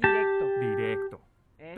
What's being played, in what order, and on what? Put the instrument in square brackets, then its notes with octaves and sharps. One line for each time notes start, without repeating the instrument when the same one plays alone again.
[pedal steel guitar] G4 A5